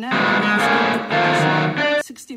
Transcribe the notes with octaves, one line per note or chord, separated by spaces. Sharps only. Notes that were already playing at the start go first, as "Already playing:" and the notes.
A#2 E3 G3 G#3
G#3
A2 A#3 C4 D4 G#4 C#5
D#3 F3 A#3 F4 A4 F5
D#3 F#3
D4 D5